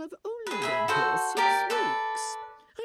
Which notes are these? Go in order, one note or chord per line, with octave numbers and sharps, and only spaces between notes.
G#4 B4
G#4 E5 B5
F#4 A4 C5 F#5
G4 A#4 D5
A4 B4 D5